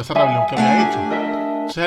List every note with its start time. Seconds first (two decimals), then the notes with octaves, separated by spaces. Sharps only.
0.15 G#4 E5 G#5
0.57 A3 D4 F#5 G#5
0.78 G4
1.10 A#4 D#5 E5